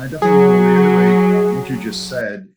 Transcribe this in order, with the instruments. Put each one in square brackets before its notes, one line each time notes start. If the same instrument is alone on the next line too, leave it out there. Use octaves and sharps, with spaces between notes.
[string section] F#3 [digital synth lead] G#4